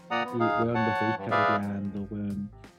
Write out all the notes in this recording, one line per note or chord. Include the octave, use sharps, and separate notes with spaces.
A#2 A#3 D5 F#5 A#5 D#6
B3
D#4 G#4 F5
C#5 F#5 A5
G2
G#4 B4 D5 E5 F5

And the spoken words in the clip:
Y, weón, los veis carreteando, weón.